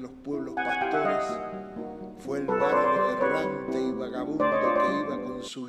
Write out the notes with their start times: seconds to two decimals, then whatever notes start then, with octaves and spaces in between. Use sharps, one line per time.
0.10 C4
0.33 E4 G4
0.57 C4 F#5 G#5
0.69 F#5 G#5
0.81 E4 G4 F5 G5
0.93 E5 F#5
1.05 G3 D#5 F5
1.29 A#3 D#4 F#4
1.53 G3
1.76 A#3 D#4 F#4
2.01 G3
2.25 C4 F4
2.48 G3 A4 B4
2.60 B4 C#5
2.72 C4 F4 C5 D5
2.84 C5 D5
2.96 G3 C5 D5
3.20 C4 E4 G4 B4 C#5
3.44 G3
3.68 C4 E4 G4
3.92 A3
4.16 D4 F4
4.40 A3 C5 D5
4.52 C#5 D#5
4.64 D4 F4 C5 D5
4.76 C5 D5
4.88 G3
5.11 B3 D4 G4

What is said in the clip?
los pueblos pastores, fue el bardo errante y vagabundo que iba con su